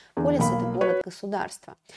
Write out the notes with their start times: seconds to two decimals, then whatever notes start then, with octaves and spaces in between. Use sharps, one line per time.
0.17 E2 D3
0.39 B1 A#3 B5
0.81 F#4 B4 C#5